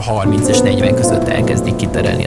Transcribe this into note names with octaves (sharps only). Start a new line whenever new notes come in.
B1 A#2 F#3 A3 D4
C4
B3
B1 A#2 F#3 A3 C4
F4
E4
B1 A#2 F#3 A3
B1 A#2 F#3 A3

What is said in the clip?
30 és 40 között elkezdik kiterelni